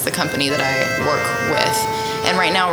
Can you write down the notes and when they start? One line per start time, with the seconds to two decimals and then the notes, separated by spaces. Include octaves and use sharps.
0.13 C5
0.50 C5 E5
1.00 A#3 C5
1.51 A3 A4